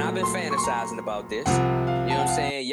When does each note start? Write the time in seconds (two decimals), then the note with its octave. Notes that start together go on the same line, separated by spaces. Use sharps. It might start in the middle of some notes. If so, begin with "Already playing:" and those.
Already playing: A#2 F#3 A3
0.23 C6
0.50 C#6
0.57 C6
0.64 A#5
1.46 C2 C3 F3 F#5
1.87 F5
2.10 A5
2.19 F#5
2.29 F5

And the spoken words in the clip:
I've been fantasizing about this. You know what I'm saying?